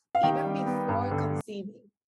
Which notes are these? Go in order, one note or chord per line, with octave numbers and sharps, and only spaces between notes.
F5
D#3 G4 G5
G3
B3
G2
D3